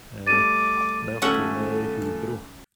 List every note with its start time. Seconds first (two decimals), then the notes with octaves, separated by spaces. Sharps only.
0.26 G3 A3 D6 A6 D#7
1.22 D#1 A3 C#4 A4 E5 F#5 G5